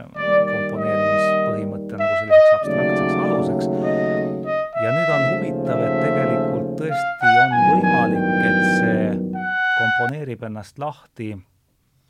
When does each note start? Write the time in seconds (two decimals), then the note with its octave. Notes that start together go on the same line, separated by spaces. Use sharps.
0.16 D#2 D#3 G3 D5
0.47 D5
0.78 D#5
2.00 E5
2.30 D#5
2.61 D#2 C#3 F#3 A3 D5
3.84 D#5
4.46 D#5
4.76 E5
5.07 D#2 C#3 F3 A3
5.68 E5
6.91 F5
7.22 F#5
7.52 A1 G2 D#3 F#3 B3 G#5
7.83 G#5
8.13 G5
9.37 F#5